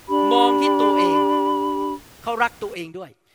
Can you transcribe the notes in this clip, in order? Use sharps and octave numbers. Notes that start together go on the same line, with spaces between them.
D4 G4 B5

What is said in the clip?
มองที่ตัวเองเขารักตัวเองด้วย